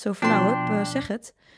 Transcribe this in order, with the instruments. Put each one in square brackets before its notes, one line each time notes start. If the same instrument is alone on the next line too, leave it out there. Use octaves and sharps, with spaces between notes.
[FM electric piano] B2 F3 [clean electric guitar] D4 [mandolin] G5 C6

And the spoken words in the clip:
Zo van, nou, hup, eh, zeg het.